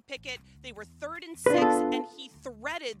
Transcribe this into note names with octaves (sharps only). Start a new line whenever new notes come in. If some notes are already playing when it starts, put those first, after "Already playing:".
B3 D4 F4 A4 B4